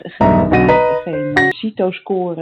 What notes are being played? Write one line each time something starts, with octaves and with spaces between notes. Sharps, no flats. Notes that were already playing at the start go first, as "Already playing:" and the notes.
E1 B1 G2 B3 E5 A#5
B1 B2 F#4 A#6 D#7
B4 D#5 A#5 B6
C5
F#4 A#6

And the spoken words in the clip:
Geen, geen CITO-score.